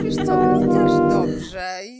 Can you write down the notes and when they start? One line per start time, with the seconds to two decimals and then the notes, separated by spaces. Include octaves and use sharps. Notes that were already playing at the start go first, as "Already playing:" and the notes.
Already playing: G1 G2 D#3 G3 B3
0.26 F#4
0.65 F4